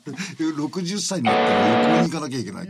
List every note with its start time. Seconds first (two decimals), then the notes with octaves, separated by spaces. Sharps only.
1.27 A#3 A4 B4 C#5 D#5 F#5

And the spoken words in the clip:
60歳になったら旅行に行かなきゃいけない。